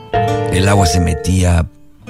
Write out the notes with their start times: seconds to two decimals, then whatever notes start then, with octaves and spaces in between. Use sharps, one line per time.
0.14 A2 G3 A4 A#4 F5
0.77 D3 F5